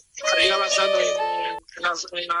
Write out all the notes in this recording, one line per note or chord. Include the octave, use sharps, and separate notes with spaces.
C#5 D#5
D5 D#5
A4